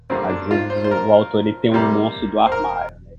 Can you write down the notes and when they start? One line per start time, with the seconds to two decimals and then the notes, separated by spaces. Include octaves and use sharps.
0.10 G2 D3 G3 A#3 C4
0.30 D4
0.51 F4
0.70 C5
0.84 C5
0.91 A#4
1.71 C3 G3 A#3
2.46 C5
2.52 A#4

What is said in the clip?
às vezes o, o autor ele tem um monstro do armário, né?